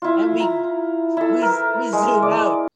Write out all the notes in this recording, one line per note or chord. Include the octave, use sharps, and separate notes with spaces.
E4 F4
A#5
E4 A4
A#4 B4
G#3
D5